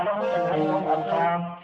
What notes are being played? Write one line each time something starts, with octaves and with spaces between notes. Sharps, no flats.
A#3 C5
D#3 D5
D#3 F5
G3